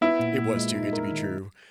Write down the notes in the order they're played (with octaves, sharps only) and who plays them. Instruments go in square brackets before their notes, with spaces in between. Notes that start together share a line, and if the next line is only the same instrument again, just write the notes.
[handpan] B3 [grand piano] E4
[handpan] A#2
A#2
G#3
D#4
A#4
D#3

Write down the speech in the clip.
It was too good to be true.